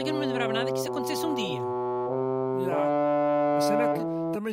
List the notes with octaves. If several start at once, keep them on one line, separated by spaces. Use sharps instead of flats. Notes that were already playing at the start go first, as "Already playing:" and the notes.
Already playing: C3
B2
B2
C3
D3
E3